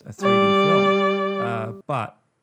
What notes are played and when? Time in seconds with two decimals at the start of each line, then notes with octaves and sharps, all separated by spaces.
0.20 G3 D5